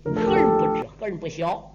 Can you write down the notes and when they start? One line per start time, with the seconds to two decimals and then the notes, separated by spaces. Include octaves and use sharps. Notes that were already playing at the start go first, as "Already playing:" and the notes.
0.05 D3 F3 A3 A#4
0.16 A4
0.27 G4
0.36 A4